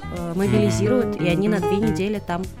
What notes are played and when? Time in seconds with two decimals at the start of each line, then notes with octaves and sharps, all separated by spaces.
0.54 E4
0.86 G#3
1.19 D#3
1.46 F3
1.63 G#4
1.83 D#3